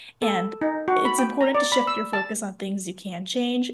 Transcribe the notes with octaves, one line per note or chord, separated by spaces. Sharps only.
A4
D#4
F#4
B5
G5
A#5
D5
B5
E6
A5